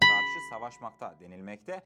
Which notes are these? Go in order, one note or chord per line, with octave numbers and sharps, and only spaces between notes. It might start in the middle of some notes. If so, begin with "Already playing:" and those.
B5